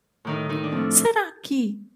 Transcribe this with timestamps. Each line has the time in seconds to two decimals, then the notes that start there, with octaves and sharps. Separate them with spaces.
0.25 A2 D#3 D#4
0.49 D#3 D#4
0.63 D4
0.72 F3 A3 C4